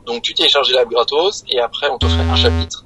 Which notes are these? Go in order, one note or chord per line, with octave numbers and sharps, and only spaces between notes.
E2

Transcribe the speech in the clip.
Donc, tu téléchargeais l'app gratos, et après, on t'offrait un chapitre.